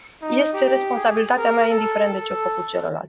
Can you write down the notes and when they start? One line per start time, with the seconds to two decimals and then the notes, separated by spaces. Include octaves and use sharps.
0.22 D#4
0.53 G4
0.95 G#4
1.37 A#4
1.69 A4
2.14 A4